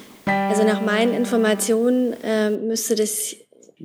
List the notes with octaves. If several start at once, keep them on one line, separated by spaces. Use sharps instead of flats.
G3 D5 G5 B6